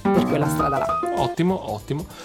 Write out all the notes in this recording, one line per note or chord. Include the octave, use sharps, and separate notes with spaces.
G3
B1
C#3
D#2
D#6
E5
D#6
F4